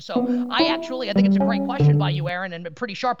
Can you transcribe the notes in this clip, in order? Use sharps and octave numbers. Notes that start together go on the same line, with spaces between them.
B3
E4
G3
C#4
D3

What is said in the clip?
So I actually I think it's a great question by you, Aaron, and pretty sharp